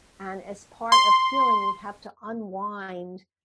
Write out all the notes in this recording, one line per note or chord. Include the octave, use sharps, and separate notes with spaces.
C6